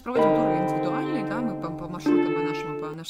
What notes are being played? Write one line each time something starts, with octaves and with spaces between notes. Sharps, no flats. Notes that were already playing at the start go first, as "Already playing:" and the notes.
D3 C4 D#4 G4 A#4 B5
D4 F4 A4